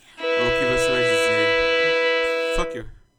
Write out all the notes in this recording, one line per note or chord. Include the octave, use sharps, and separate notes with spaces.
E4 B4